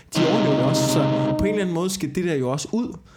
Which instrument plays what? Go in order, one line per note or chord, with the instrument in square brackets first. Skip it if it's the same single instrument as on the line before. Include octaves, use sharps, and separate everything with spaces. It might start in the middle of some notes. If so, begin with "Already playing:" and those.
[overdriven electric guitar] C#2 C3 [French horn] D#4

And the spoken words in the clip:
de overlever jo også. Så på en eller anden måde skal det der jo også ud.